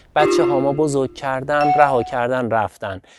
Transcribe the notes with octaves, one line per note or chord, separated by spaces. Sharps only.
D#4 F4 G4
F#5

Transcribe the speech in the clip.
بچه هاما بزرگ کردم رها کردن رفتن.